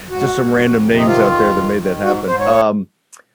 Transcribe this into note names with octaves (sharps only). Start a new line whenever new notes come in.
G#2 F#4
G#2
F2
C3
D#4
D#3 F4
F2
D#3
D#3
G#2 F#4
G#2 C5
C#5